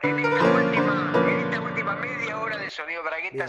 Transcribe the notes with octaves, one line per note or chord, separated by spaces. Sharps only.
D3 B4
A#4
B4
F3 A#3 C#4 C5
D3 C5
F3 A#3 C#4 B4